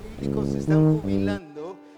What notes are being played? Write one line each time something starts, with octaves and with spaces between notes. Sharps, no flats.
C#2
D#3
G2